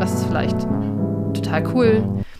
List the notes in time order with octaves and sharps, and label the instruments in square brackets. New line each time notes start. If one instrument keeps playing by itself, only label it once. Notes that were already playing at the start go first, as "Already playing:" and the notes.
Already playing: [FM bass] G2 [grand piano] B2 F#3 A3
[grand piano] B2
F#3 A3
[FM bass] G#2 [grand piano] C#3
[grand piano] E3 G3
C#3
E3 G3
[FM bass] G2 [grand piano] A#2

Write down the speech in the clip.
Was ist vielleicht total cool?